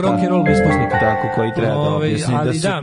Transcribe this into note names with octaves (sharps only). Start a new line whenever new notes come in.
F#3 D4 F5
E2 G3 A4 C5 G#6 C7
D4 A#4 G5 C#6 B6
C5 F#5 G5 A5 F#6 A#6
E3 F4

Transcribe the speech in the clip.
rock and roll isposnika. Tako, koji treba da Ovaj, objasni da su da.